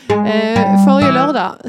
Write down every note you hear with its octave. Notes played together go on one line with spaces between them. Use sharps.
G#3
G3
E3